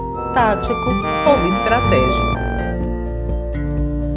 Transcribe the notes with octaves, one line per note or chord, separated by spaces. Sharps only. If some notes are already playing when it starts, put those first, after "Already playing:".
B2 E6
D6
D#3 D6
A#2
F#1
G5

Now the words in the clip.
tático ou estratégico.